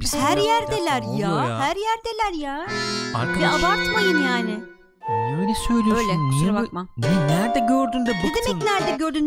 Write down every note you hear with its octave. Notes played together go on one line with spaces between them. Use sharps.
D4
B2 G#3 E4 F4
F3 F4 B4 F#5
F#3 B3 F4
A#4 A5
C6
D4 G4 B4 C#5
F5
A#5 C#6
A#5
A4
G#3 A3 G#4